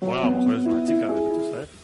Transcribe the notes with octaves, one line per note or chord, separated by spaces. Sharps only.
F#3
B3
B3
E4
E4
G#4
E4